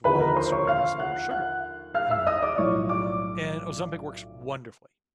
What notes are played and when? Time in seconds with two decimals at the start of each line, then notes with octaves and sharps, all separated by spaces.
0.04 D#2 D3 F3 B4 B5
0.20 A#4 A#5
0.36 C5 C6
0.52 C#5 C#6
0.67 F5 F6
1.00 F#5 F#6
1.31 F#5 F#6
1.94 F5 F6
2.10 E5 E6
2.26 D#5 D#6
2.43 D5 D6
2.58 B1 A2 F3 C#5 C#6
2.89 D5 D6